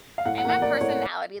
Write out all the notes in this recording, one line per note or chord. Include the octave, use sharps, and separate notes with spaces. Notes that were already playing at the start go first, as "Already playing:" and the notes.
F5
A2 F#5
F#5
A#3
F#5
A#3 D5
A2 C#5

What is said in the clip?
I'm a personality.